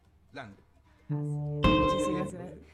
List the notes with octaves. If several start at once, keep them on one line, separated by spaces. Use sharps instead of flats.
D3
D#4 C5